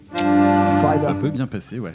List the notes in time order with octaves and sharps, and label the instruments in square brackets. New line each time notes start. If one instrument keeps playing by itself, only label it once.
[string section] G2 [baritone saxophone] F3 [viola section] D4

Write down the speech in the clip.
Forever. Ça peut bien passer, ouais.